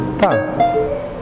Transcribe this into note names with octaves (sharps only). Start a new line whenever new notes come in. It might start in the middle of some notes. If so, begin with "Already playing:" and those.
Already playing: D#4
D#4 C#5
F5
A4